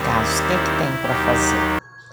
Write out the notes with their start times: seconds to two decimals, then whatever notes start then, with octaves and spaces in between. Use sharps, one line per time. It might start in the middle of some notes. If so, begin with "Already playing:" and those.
Already playing: D#2 D#3 G3 C4
0.13 E4
0.43 E4
1.03 D#2 D#3 F#3 G4